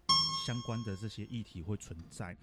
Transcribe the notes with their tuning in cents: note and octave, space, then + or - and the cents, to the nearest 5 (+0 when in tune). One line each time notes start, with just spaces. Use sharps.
C#6 -45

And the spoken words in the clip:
相关的这些议题会存在。